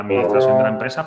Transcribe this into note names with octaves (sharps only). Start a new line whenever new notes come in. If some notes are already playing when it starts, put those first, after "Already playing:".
G2
B2
F2
G#2
C3